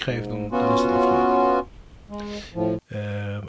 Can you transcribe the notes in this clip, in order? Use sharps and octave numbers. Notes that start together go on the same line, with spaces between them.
G#2
B3 C#4 F4 F#4
G#3
A2 F3